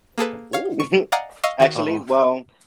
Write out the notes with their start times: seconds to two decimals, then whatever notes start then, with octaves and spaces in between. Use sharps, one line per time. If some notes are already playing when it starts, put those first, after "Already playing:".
0.18 A#3 G#4 A4 B4
0.53 C#5 F5
0.80 C#6
1.12 D5 D#5 F5 F#5 G#5 A#5
1.44 D#5 F5 C#6 E6
1.60 D#3 F#4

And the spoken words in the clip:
Ooh, Actually, Oh. well,